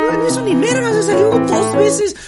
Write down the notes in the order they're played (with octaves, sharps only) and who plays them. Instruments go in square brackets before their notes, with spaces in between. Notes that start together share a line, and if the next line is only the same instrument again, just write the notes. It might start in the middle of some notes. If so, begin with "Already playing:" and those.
Already playing: [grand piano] D#4
E3
C3
E3
C3
E3
A2 C#4
E3 C4
A2 A3
E3 C#4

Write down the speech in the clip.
no, no eso ni merga, se salió dos veces,